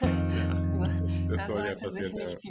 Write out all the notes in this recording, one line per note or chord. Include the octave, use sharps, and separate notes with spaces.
F2 D#3